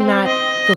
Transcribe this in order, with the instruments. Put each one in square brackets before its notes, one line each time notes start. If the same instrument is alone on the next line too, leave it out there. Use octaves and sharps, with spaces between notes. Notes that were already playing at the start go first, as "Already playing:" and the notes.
Already playing: [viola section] C4
[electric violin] D#5